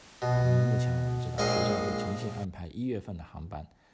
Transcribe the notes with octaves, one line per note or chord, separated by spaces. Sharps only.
B2
A#1 G#3 F5 C#6 D#6